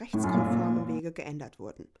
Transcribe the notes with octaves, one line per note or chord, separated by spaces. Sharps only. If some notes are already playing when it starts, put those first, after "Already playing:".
A2
F#2
A#2